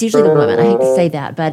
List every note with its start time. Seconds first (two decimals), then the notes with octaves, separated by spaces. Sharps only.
0.13 D3
0.24 D#3
0.34 D3
0.46 A#2
0.56 A#2
0.78 C3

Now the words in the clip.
usually the women. I hate to say that, but